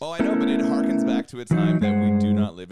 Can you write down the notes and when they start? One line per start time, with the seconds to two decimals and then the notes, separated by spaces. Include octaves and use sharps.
0.19 A3 B3 C#4 E4 A4 A#4
1.51 E3 F#3 D#4
1.81 G2 G#3 G#4 C5 F#5